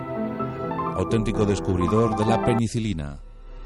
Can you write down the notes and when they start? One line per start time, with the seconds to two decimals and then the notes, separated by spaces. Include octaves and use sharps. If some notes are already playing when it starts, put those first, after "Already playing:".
Already playing: C3 E5
0.15 A3
0.39 C3 E6
0.63 E3
0.71 A5
0.78 C6
0.86 E2 D6
1.10 G3
1.34 E2
1.57 E3
1.80 A2 C6
1.88 D6
1.96 C6
2.05 A2
2.12 G5
2.22 A5
2.28 G3 G5
2.43 E5